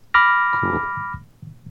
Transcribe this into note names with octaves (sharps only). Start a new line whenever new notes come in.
B5 D6 F6 A#6